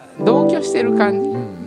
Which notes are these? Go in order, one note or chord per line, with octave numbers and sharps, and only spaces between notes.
D3 G3 B3 E4
G4
A2 A3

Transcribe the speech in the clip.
同居してる感じ、うん。